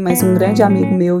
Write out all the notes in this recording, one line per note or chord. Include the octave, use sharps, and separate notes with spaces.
B3
A2 F#3 A3
B3
C#4
C#4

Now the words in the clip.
mas um grande amigo meu,